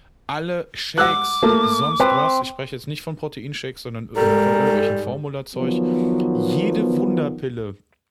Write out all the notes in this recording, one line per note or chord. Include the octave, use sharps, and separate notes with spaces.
F#5 D6 E6 F#6
A3 A#3
C4 B4
G#2 G3 A4 A#4
D#3 F3 F#3 B3